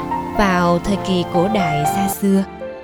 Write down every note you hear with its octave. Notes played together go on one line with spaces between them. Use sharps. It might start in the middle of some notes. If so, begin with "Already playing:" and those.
Already playing: F2 D3 F3 C6
A#5
F5
A#2 F3
G5
F5
A#2 G3 G5